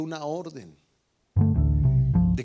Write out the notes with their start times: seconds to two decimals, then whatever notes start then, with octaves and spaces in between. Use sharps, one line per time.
1.36 G2 D3 A3
1.54 A1 D2 A2 D3
1.83 B1 C3
2.13 G1 C2 F3